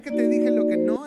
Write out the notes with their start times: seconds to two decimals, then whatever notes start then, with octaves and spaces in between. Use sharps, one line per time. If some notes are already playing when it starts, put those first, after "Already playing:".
0.09 A#3 D#4 F#4 D5
0.42 D5
0.74 C5